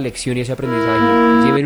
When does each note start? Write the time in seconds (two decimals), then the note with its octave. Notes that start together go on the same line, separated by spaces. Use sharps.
0.64 E4 A#4
1.00 A#3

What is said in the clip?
lección y ese aprendizaje. Lleven